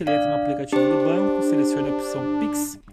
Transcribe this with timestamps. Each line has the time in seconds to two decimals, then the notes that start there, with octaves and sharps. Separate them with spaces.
0.07 D4 D5 F5
0.72 D4 G4 C5